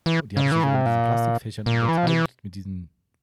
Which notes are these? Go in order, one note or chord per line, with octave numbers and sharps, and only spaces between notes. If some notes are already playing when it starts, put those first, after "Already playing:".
E3
C#3
E3
C#3
C3
A#2
A#2
E3
F3
E3